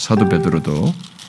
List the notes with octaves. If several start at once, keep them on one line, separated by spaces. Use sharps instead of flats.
G4